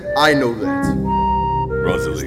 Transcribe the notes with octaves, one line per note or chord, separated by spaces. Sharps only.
D5
C#4
A#5
A#4